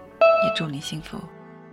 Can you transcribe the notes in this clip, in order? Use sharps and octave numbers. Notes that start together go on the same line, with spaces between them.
E5